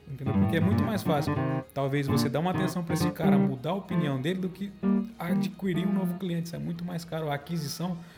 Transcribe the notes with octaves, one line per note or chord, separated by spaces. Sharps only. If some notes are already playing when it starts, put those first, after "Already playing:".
A2
G2
A2
A2
A#2
D3
C3
A2
D3 F3
D#3
D3
C3 D#3
A#2 D3
C3 D#3
D#3
D3 F3
D#3 G3
F3 A3
G3 A#3
G3 A#3
F3 A3